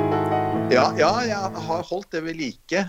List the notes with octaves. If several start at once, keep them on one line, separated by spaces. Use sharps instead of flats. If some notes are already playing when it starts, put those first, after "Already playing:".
Already playing: G#2 D#3 G#3 D#4 E4 F#4 G#4
F#4 A4
D#5 F#5
A2 E3 A3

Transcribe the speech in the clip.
Ja, ja, jeg har holdt det ved like.